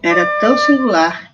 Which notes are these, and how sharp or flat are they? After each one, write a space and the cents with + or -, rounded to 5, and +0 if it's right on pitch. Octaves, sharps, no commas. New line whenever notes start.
D5 +30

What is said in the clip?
era tão singular